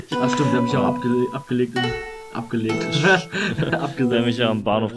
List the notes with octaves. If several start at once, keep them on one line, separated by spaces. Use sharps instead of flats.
B3 B4
C#4
B3
F#4
A4
E3 A4
E3
B3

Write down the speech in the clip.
Ach stimmt, wir haben mich auch abgele abgelegt in abgelegt. Abgesetzt. Wir haben mich ja am Bahnhof